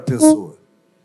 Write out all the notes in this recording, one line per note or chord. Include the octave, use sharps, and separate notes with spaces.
D#4